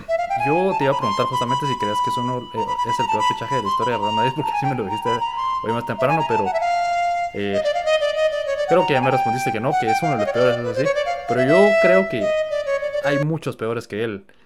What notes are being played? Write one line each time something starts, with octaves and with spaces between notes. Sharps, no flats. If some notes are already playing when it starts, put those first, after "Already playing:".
E5
F5
G5
G#5
A5
A#5
B5
C6
B5
B5
B5
B5
A#5
B5
B5
B5
A#5
A5
B5
B5
C6
B5
A#5
A#5
A5
G#5
G5
A#5
B5
A#5
C6
A#5
E5
G#5
A#5
A5
F#5
E5
F5
D#5
D5
F5
D#5
D5
D#5
D5
C#5
D5
F#5
A#5
G5
G#5
G5
F#5
G5
F5
D#5
C#5
D5
B4
C5
C#5
D5
F5
F5
E5
E5
D#5
D5
C#5
D5
D5
C#5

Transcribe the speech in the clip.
yo te iba a preguntar justamente si crees que eso no, eh, es el peor fichaje de la historia de Real Madrid, porque así me lo dijiste hoy más temprano, pero... Eh, creo que ya me respondiste que no, que es uno de los peores, eso sí. Pero yo creo que hay muchos peores que él.